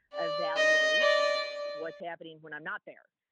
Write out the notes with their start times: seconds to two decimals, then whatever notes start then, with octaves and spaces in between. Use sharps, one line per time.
0.13 D5
0.57 D#5
1.01 D5